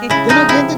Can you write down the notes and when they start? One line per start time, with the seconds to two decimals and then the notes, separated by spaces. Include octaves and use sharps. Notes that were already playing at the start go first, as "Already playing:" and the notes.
Already playing: G#3
0.10 C#3 E4
0.29 F3 D#4
0.49 C3 E4